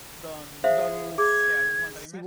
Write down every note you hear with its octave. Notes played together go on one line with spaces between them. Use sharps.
G#4 C5 E5 F5
G#4 G#6